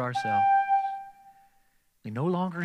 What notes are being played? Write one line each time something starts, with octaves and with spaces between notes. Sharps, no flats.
G5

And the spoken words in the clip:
ourselves. We no longer